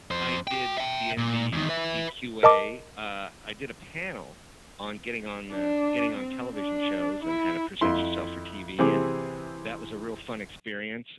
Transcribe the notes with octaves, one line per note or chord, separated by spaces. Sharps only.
F2 C5
F#4 G5
E5 G5
A#2
E2 D#3
B4 E5
A#4 D#5 A5 D6
D4
C4
D4
E4
F2 E4 C6
C3 E3 C4 G#4 D6